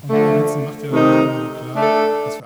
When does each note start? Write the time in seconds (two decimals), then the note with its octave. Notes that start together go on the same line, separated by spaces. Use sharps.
0.09 D3 F3 A3
0.92 C3 D#3 A3 C4 D#4
1.75 A3 D4 A4